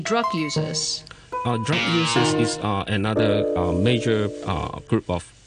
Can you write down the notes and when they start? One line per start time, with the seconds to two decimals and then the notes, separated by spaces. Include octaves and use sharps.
0.05 E5
0.24 C6
0.37 C#7
0.56 D#3
1.32 B4
1.73 A#2
2.16 D#3 F4
3.16 D4 F4 A4 B4 D5 D#5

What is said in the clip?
drug users. Uh, drug users is uh, another uh, major uh, group of